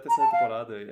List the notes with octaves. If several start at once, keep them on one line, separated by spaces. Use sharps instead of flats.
A#5
A5
F5